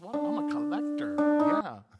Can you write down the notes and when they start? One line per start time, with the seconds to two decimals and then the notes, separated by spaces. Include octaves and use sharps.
0.13 D4
1.18 D4
1.40 D#4